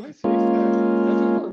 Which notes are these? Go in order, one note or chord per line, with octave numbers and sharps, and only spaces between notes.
G#3 A#3 C#4 F4